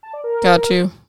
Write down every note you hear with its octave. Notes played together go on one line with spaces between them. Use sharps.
A5
D5
A#4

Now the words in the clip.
Got you.